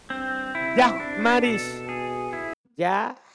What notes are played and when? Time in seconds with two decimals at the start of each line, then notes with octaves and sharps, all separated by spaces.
0.10 G2 C4
0.55 C3 E4
1.00 C3 D4
1.44 B2 A4
1.89 G#4
2.33 E4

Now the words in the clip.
Jahmarish. Jah,